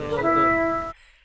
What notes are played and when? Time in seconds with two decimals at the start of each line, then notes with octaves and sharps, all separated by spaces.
0.11 A#4
0.17 B4
0.22 E4